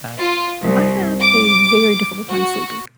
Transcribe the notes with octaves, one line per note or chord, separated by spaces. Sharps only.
F4
C2
D6
F#4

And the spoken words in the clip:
that? I have a very difficult time sleeping